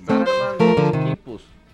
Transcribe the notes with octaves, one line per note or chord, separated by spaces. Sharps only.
A3 C4
C5
F3 A3 A#4
D3 F3
C3 D#3